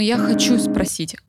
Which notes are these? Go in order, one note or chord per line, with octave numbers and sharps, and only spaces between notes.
C3 G#3 C4 D4 D#4